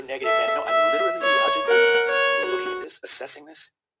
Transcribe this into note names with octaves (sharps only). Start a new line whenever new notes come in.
A4 E5
E5
C#5
A#4 F#5
C#5
F#4